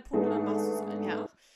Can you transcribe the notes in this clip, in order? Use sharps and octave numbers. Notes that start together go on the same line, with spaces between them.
G#2 D#3 A3 B3 D4 G#4